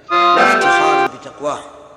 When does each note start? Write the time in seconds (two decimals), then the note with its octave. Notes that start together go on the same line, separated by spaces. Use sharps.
0.11 F4 D#6
0.37 G3 A3 B3
0.60 F4 G4